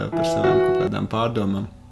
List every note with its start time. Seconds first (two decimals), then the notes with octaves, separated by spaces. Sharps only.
0.12 E3
0.44 F#4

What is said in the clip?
par savām kaut kādām pārdomām.